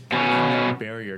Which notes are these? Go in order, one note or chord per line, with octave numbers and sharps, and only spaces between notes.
B2 C#4